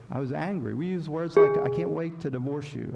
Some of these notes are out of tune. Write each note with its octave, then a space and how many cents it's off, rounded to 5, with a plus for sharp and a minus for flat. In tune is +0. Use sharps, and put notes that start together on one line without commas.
G#4 -20